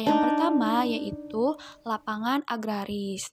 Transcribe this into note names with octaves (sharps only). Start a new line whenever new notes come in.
D4 D#4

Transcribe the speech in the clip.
Yang pertama yaitu lapangan agraris.